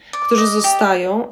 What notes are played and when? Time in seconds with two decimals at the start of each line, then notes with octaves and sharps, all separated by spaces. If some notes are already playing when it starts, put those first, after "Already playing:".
0.13 D5
0.38 D#5
0.64 G4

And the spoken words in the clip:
którzy zostają